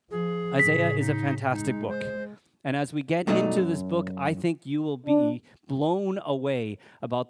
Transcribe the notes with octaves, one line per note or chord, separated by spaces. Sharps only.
F3 G#4
A2 C#3 B6
D#4
G#3 D#4
C5
G2 B2 F#3 A3 D#4 D5
F#2
D4